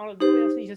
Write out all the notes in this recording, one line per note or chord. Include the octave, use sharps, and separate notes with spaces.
D#4 G4 C5